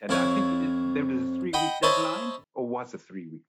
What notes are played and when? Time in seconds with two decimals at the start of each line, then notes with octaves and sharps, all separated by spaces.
0.09 F2 E4 C#5
1.53 D#5 F#5 G5 B5
1.83 C5 C#5 D#5 E5 A5 B5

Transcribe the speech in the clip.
And I think it, there was a three week deadline or was a three week